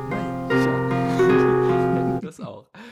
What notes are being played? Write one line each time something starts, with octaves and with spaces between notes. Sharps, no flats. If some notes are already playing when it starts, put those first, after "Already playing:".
Already playing: C3 G#4
F3 C5
C3 A#4
F3
F#4
C3 G#4
F3